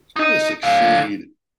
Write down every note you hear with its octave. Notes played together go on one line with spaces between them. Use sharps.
D#4 D#5
D3 F5